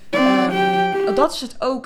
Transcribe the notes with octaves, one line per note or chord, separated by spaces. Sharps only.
C4 D5
G4 G5
G4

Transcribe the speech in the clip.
Um, dat is het ook.